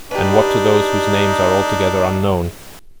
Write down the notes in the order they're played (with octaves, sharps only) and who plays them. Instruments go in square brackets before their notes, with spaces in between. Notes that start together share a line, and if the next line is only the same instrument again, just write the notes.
[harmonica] D4 [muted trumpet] D#4 [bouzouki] G4 B4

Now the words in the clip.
and what to those whose names are altogether unknown?